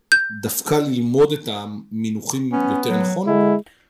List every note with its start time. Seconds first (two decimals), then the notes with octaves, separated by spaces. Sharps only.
0.12 G6
2.52 B3 C#4
2.90 F#3
3.27 D3 G#3 E4